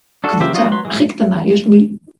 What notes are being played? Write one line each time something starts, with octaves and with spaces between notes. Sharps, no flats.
D4 F#4 A4
C#3 A#3 G4 C5 E5
F3 F#3 F4 F#4 D#5
F#3 B4 C6
E3 F#3 G#3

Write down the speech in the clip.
קבוצה הכי קטנה, יש מי,